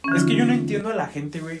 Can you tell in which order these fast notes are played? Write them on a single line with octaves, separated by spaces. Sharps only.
C#4 E3 D3 D#4 F4